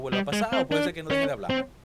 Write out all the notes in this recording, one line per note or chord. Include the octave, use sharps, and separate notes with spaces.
G3
G#3
C4
D4
C#4
C4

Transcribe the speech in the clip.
vuelva a pasar, o puede ser que no deje de hablarme.